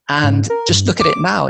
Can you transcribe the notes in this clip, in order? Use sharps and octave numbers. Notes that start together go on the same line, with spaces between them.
G#2
A#4
G2
D6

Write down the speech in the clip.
And just look at it now.